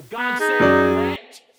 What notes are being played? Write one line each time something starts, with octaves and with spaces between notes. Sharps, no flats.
B3
D#4 G#4
F#2 F#3 D5